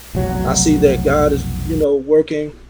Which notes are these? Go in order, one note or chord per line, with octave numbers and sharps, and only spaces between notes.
F1 B1 F#3